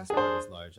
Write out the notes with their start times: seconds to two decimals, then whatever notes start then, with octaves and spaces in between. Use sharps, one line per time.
0.10 G#4
0.14 D4
0.17 C5